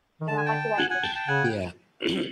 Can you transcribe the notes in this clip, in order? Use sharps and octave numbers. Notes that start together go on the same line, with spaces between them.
D#3
D3 A5
G#5
G5 A5
F#5 G#5
F#5 G#5
G5 A5
G5 A5
C#3 F#5 G#5
G5